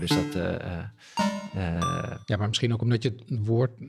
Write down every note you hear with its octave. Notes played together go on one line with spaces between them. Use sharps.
D3 D4
G3 G#3 A#5
D6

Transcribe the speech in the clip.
Dus dat. Uh, ja, maar misschien ook omdat je het woord